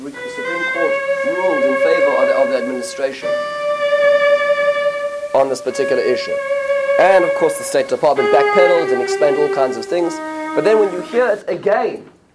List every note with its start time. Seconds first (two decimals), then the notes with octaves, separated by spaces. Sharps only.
0.14 B4
0.45 C5
0.76 C#5
3.23 D5
5.70 C#5
8.16 G#4
8.78 G4
10.01 D#4